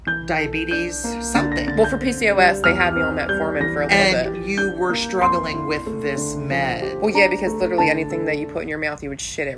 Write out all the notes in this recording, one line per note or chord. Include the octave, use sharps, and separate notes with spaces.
E3 G6
A4
D4 G6
A#3
D3 A6
A#6
D3 A6
G6
C4
G3
E2 F6
C4
G3 G6
E3 A#6
E3 A6
G4
D4 G6
A#3
F2 C6
E4
A3
D3
F3
G4
D4 A#5
A3
D3 A5
A4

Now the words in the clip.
diabetes something. well, for PCOS, they had me on metformin for a little and bit. you were struggling with this med. Well, yeah, because literally anything that you put in your mouth, you would shit it